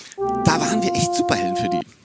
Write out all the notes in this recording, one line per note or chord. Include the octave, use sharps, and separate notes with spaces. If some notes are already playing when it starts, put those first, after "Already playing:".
C2 B2 A3 G4
F4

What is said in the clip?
da waren wir echt Superhelden für die.